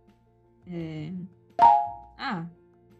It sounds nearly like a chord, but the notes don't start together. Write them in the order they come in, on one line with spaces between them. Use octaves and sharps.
F5 A#5 G#5